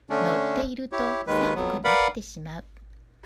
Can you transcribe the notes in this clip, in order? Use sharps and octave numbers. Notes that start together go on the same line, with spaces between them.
D3 A3 C#4 D4
E4 G4 C#5
D#2 D#3 G#3 B4
F2 F#3 B3
A#4 B4 D5 F5 F#5 B5